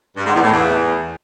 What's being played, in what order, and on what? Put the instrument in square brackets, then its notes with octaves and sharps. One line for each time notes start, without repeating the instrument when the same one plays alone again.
[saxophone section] G2
G#2
E2
A2
E2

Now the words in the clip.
uh,